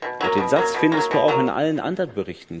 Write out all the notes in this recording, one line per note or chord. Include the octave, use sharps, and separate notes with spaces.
B2
F#3 A#3
B2
F#3 A#3
B2
A#3
F#3
B2
F#3 A#3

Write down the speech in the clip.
Und den Satz findest du auch in allen anderen Berichten.